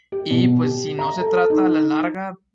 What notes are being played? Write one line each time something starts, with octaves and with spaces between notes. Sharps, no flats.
G4
B2
G4
A#5
A4
D#4